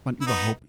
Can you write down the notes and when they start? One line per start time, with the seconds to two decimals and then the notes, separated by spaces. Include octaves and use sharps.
0.21 E4
0.27 B3 D#4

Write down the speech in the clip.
man überhaupt